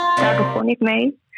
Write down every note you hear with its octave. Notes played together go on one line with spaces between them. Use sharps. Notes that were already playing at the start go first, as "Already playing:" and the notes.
Already playing: F4
C3 G3 A#3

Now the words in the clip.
Daar begon ik mee.